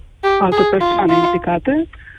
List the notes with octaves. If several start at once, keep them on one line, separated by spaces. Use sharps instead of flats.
G4
G#4
F4
F4